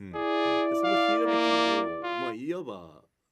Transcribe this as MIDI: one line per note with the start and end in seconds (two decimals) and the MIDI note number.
0.15 2.17 64
0.15 0.65 68
0.15 2.17 74
0.84 1.13 77
1.26 1.82 58
2.03 2.29 65